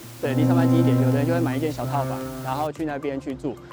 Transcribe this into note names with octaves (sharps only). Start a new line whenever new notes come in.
B2 C4
C3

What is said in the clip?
对，离上班近一点，有的人就会买一间小套房，然后去那边去住。